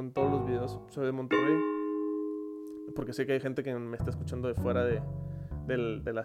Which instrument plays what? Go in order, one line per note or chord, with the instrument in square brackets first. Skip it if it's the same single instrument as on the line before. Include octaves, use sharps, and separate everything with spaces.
[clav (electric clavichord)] G#1 F#4
[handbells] D#4 G#4 C6
[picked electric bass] F2 A#2 D3 E3
F#2 F#3 D4
F#1 C#3 E3
D2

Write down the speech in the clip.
en todos los videos, soy de Monterrey. Porque sé que hay gente que me está escuchando de fuera de, la